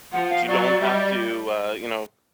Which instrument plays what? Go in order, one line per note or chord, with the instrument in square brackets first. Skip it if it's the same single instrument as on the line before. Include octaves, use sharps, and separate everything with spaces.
[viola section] F3 [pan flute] F#5
[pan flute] F5
[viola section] F#3 [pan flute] D5
[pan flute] D5
[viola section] G3 [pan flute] E5
[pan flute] D#5
D5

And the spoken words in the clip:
but you don't have to, uh, you know,